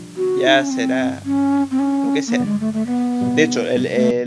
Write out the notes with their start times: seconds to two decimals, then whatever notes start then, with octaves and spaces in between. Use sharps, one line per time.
0.17 F#4
0.47 D#4
0.55 D4
0.63 C#4
0.71 C4
1.25 C#4
1.71 C4
1.79 C#4
2.27 A#3
2.33 B3
2.46 G#3
2.60 A3
2.73 A3
2.87 B3
3.95 A3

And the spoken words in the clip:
ya será lo que será. De hecho, eh,